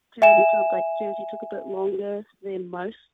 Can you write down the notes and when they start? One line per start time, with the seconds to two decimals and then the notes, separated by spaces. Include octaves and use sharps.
0.22 E5 G#5 E7